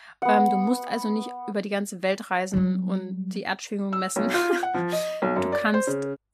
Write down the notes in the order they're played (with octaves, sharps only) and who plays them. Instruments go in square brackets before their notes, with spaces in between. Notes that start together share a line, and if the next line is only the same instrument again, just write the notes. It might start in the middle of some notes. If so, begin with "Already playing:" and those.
[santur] B3 F#5
[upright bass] F#3 G3
[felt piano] E6
B1
F4
F#5
F3
D#5
B1
F#2
D5
C5
C#3